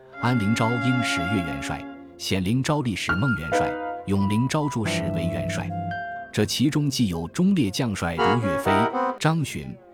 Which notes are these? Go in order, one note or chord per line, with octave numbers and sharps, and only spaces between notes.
C#4 F5
F6
D#4 B4 F5
B5
B5
G2 E3 F3 E5
F5
G6
A#3 F#4 G#4 B5 F6
C#4
E4 G4 A#4 D#5 F#5
B3 C4